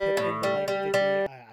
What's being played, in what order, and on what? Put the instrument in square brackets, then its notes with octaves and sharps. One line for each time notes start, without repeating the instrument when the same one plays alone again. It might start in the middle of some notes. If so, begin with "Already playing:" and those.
Already playing: [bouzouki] G3
A2
G3
G3
G3